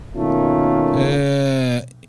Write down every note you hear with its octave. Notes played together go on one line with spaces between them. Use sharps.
B2 D#3 A3 A#3 C#4 F4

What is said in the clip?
É,